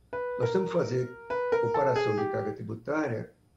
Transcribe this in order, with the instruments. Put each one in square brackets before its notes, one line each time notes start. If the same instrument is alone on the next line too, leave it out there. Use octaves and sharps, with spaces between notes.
[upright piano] B4
A#4
B4
A#4
A4
G#4
G4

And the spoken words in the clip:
Nós temos que fazer comparação de carga tributária,